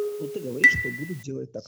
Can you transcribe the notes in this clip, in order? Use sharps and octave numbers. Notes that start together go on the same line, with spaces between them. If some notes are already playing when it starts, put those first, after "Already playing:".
Already playing: G#4
B6